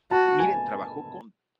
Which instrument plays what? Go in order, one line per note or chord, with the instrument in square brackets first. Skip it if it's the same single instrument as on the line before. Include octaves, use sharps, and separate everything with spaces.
[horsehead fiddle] F#4 [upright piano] A5
[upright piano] G#5